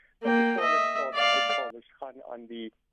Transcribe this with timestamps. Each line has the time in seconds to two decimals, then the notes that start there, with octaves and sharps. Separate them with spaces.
0.23 A#3 G5
0.59 D#5 E5
1.13 D5 F5